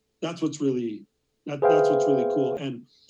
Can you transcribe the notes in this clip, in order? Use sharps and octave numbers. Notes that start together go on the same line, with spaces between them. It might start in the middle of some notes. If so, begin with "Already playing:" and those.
G#4 B4 C5 E5 F5 G5